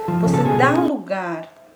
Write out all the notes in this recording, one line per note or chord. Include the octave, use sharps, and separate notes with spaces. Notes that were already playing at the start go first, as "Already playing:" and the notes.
Already playing: A4
F3
C#3
A4
B2 G#4
C#4